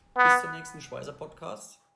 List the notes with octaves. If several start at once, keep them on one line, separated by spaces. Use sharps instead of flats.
B3